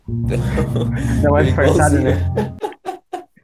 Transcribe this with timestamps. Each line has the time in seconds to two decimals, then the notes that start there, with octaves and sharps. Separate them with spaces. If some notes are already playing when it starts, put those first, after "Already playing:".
0.08 A#2
0.23 C2
0.36 A#2 F3
0.45 G3
0.53 C2 G#3
0.69 A#2 F3
0.84 C2 G3
1.00 A#2
1.15 F2 G#3
1.30 D3
1.45 F2
1.60 D3
1.76 F2
1.91 C3
2.06 F2
2.21 C3
2.37 G#3